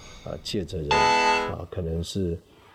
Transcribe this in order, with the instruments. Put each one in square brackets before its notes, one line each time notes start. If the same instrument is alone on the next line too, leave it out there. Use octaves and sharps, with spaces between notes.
[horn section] G#3 B3 E4 [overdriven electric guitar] A5